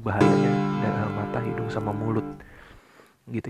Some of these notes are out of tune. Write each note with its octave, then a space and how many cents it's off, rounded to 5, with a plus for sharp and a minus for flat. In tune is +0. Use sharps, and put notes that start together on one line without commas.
D3 +0 G3 +20 F4 +20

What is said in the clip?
Bahayanya da, e, mata, hidung sama mulut gitu.